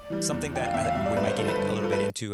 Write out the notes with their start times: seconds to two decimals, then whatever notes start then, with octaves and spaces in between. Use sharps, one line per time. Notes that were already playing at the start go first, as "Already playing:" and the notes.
Already playing: D5
0.10 E3 G3
0.31 E2
0.53 D3 F3 G5
0.65 F5
0.74 E2 E5
0.85 F5
0.95 B2 G3 E5
1.06 D5
1.16 G2 B4
1.27 C5
1.38 D3 F3 A4
1.48 B4
1.59 G2
1.81 F3 A4
1.93 B4